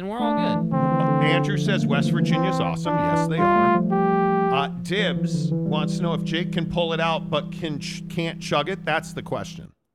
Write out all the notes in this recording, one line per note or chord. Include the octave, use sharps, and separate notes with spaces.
A3 D4
F3
E3
D3 C4
E3
D3
D3
F3
A3
A#3
F3
E3
E3
C4
D4
E3
G3 F4
A3
F3
G4
F3
E3
D3
E3
G3